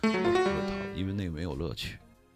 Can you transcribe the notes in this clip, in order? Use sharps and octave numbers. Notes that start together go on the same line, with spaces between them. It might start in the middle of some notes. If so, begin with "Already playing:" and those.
A3
F#3
F4
F#4
G3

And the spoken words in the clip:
我是不会淘的，因为那个没有乐趣。